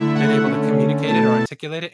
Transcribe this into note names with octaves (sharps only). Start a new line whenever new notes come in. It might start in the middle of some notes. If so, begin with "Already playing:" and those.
Already playing: D3 A3 E4 E5
F#5
D3 A3 C#4
B2 A3 E4 A5